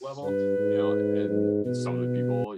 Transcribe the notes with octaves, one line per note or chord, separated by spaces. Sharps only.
G2 B4
G#2
G#2
B2 B4